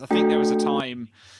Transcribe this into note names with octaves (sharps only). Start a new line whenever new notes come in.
A3 D4 F#4 A4 G5